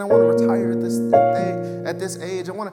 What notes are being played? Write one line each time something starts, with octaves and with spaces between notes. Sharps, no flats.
A#2 A#4 C#5
A#3
A#2
A#3
A#2 C#5 F5
F3